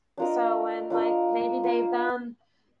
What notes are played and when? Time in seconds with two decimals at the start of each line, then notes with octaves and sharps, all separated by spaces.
0.17 D4 F4 A#4 D#5
0.90 D4 F4 A#4 D#5
1.63 A#3 F4 A#4 F5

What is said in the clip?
So when, like, maybe they've done